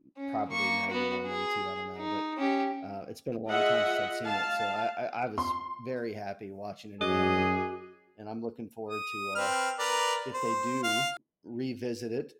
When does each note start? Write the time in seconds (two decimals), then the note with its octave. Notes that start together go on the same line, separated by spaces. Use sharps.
0.17 C#4
0.49 A#3 C#6
0.90 B3 F#4
1.27 G#4
1.97 D#4
2.38 C#4 G4
3.48 F4 G#4 D#5 E5 F#5
4.24 F5 A5
5.38 C6
7.01 F#2 F#4 G#4 D#5 D6
8.89 D#6
9.35 C4 B4 F6
9.79 A#4 B4 D5
10.34 C5
10.83 F5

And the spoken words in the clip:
probably 91, 92, I don't know, but. Uh, it's been a long time since I'd seen it, so I, I, I, was very happy watching it again, and and I'm looking forward to uh, if they do revisit it.